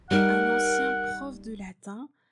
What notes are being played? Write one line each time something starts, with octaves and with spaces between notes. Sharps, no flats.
G3 D#4 A#4 F#5